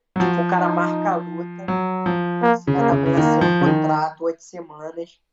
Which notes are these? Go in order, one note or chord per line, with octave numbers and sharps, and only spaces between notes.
F#3
F3 F#4
D#4
F#3
F3
A#3
C#3
A#3
C#3
C#3
D#3 A#3
F3
C#3
D#3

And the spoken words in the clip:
Tipo, o cara marca a luta, o filho da mãe assina o contrato, oito semanas.